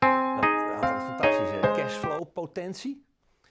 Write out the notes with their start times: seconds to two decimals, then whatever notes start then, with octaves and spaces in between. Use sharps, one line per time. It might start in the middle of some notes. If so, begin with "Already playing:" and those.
0.02 C4 G#5
0.43 D#4 G#4 D#5
0.83 C4 F5
1.23 D#4 G#4 C#5 D#5
1.63 G#3 C5
2.04 G4